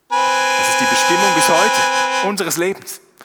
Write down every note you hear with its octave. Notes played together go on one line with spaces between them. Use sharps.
C4 B4 G#5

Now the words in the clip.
Das ist die Bestimmung bis heute unseres Lebens,